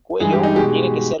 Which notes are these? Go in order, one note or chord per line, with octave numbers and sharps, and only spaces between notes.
G2 E3 G#3 G#4
G4
D#4
B2 G#3 G4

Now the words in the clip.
cuello, tiene que ser